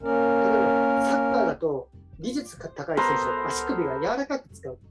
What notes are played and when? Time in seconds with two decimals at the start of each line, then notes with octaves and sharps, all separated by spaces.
0.03 A#3 C#4 A#4
2.97 B3 A4 A#4 C5